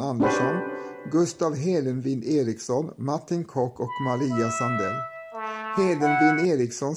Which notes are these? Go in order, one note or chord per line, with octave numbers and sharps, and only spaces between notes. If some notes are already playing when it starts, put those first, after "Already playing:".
C#4 D4 F#4 G4 B4 C5
B5
E5
A3
E4 F#5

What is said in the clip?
Andersson, Gustav Hedenvind Eriksson, Martin Kock och Maria Sandell. Hedenvind Eriksson